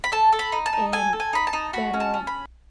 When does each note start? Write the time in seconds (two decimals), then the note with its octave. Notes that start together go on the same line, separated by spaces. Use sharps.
0.04 B5
0.12 A4 A5
0.32 A4
0.39 B5
0.52 D#4
0.66 A5
0.73 D#4
0.92 A4 G#5
1.13 A4
1.20 G#5
1.33 D#4 B5
1.47 A5
1.53 D#4
1.73 F#4 B5
1.94 C#4
2.00 A5
2.14 C#4
2.27 B5